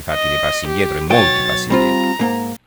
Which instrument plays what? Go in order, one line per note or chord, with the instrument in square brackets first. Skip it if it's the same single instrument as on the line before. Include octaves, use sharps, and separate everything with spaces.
[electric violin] D#5
G4
[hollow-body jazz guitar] B1 F#3 G5 [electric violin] C#5 A6
[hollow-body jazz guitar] G3 C4 F4 [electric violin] A#5
[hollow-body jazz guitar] G#2 A#3